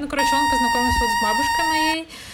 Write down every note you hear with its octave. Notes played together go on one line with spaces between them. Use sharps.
A#5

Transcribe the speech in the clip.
Ну, короче, он познакомился вот с бабушкой моей